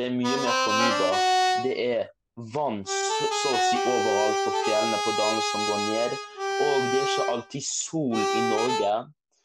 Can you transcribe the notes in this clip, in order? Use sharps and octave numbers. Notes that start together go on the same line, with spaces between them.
B3
B3
C4
C4
C#4
D4
F#4
G4
A4
G#4
F#4
G4
A4
G#4
G4
G4
G#4
A4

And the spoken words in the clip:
det er mye mer fornybar. Det er vann så å si overalt på fjellene, på dalene som går ned. Og det er ikke alltid sol i Norge,